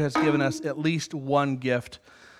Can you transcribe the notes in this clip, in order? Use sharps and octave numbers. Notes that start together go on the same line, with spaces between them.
D#4 E4